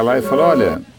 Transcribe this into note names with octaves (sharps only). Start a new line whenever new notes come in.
A3
G3 C#5
F3
A3